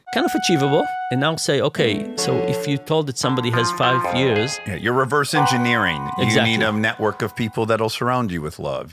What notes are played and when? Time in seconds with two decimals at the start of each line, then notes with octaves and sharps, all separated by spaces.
0.08 F#5
1.76 G#3 A3 B3 D4
2.18 D3 F3 A4 C#5
3.23 D3
3.54 F3
3.83 F3
4.04 F2
4.36 G#4
5.35 B4 F#5 G5 A#5 C6 D6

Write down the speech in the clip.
Kind of achievable. And now say, okay, so if you told that somebody has five years, Yeah, you're reverse engineering. You need a network of people that'll surround you with love.